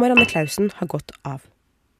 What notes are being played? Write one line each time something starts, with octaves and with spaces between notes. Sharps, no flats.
E7 F#7